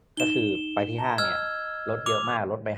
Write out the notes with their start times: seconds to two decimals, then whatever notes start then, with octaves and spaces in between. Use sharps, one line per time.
0.17 D#4 E7 G7
0.98 A5 A#5
1.18 D#5 E6 F6 G#6
2.06 D6 F7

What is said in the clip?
ก็คือไปที่ห้างเนี่ยลดเยอะมากลดไป